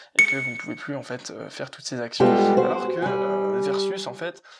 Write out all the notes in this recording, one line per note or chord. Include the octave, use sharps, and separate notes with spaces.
C#7
G3 G#3 B3 F4 G4 A4
F#4 C5
G3 G#5